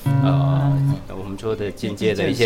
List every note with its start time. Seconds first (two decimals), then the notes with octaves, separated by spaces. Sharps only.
0.06 C#3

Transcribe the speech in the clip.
呃我们说的间接的一些。